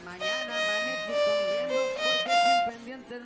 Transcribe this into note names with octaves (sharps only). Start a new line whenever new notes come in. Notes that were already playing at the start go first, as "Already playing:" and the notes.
D#5
D#5
D5
C5
D#5
F5